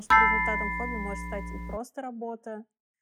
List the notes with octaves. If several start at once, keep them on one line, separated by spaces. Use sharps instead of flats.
A#1 A5 B5 E6 G6 A6 C7